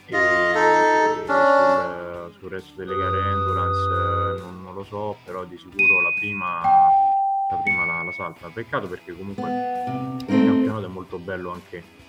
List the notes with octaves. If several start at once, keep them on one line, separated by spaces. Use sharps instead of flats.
F4 D#5
D#4 A4
C#4 D4
F#2 G4 B4 D#6
D#7
G5
C#7
B3
C3
A3 C4 C#4 D#4 A#4